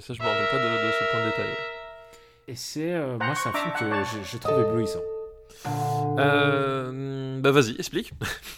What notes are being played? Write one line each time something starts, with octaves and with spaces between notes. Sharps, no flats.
A#4 E5
C5 F#5 A#5
C#6
D4 E5 A#5 D6
F#5
C#5 D5 A5
A4 D#5
A#2 D3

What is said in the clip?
Ça, je me rappelle pas de, de ce point de détail. Ouais. Et c'est, euh, moi, c'est un film que je, je trouve éblouissant. Euh, bah, vas-y, explique.